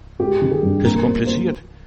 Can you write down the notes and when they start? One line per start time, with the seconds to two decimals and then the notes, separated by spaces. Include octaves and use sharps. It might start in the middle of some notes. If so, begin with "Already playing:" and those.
0.20 G#3 G4
0.42 D#3
0.51 G#4
0.63 G2
0.84 A#3 A#4
1.05 A#3 C5
1.27 A#3 C5